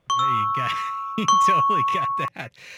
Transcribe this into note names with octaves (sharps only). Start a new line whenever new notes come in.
C#6
E6
C#6